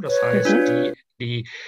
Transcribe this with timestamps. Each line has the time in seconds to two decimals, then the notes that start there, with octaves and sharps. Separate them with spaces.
0.07 B4 C#5
0.45 D4 F4